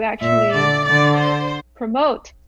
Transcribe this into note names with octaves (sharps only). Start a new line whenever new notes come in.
A#2 E5
D3 D5
D3 D5
C5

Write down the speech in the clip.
actually promote,